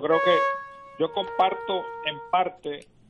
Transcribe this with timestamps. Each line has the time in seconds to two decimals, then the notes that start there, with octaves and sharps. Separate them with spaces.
0.12 C#5
1.05 A#4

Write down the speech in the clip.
yo creo que yo comparto en parte